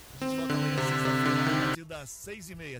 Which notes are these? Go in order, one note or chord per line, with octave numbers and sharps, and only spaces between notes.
C4
D3
C3
C3
D3
D#3